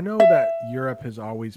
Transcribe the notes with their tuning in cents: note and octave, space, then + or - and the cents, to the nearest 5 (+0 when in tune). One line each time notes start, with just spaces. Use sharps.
E5 +15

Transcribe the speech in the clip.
know that Europe has always